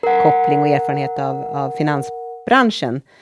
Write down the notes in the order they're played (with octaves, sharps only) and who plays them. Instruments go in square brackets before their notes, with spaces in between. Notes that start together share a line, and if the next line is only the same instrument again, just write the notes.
[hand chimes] A#4 F#5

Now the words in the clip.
koppling och erfarenhet av, av finansbranschen.